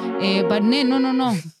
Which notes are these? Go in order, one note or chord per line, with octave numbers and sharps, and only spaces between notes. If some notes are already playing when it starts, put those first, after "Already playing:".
Already playing: F#3 A#3 C#4
A#4
B4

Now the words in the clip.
Ε, but ναι, no, no, no.